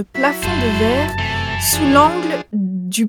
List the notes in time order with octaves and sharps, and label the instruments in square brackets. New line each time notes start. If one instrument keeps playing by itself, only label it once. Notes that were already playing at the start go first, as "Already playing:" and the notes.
[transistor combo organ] F#3 E4 [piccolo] B6
[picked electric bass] F1 F#2 [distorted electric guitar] B4 C5 [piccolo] A5
[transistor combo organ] C3 A3 [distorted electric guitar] E3
[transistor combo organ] F3 D4 G#4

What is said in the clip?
plafond de verre sous l'angle du